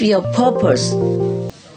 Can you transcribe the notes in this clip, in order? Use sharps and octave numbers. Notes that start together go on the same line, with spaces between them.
A#2 D5
C5
F3 A#4
G4 C5
A#2
F3
G4
A#2 F4 A#4
F3 G4